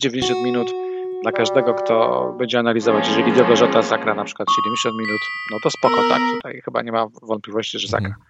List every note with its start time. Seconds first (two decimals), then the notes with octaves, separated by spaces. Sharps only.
0.22 F#4
1.34 G3
2.82 F3 G#3 A#3 B3 C#4
4.48 C#6 D#6 G7
5.05 B6 D7
5.85 B3 A#4 E6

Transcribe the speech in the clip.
90 minut, dla każdego, kto będzie analizować. Jeżeli Diogo Jota zagra na przykład 70 minut, no to spoko, tak? Tutaj chyba nie ma wątpliwości, że zagra.